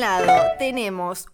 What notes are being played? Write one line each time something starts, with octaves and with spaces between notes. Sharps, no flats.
A4
F#5
E5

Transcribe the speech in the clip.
lado, tenemos